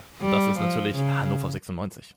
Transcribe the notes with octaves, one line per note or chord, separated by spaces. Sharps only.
G3
F3
C#3